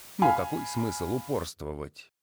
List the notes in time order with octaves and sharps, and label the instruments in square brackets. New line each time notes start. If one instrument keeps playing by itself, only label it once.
[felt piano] F5 G#5 B5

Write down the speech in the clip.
Но какой смысл упорствовать?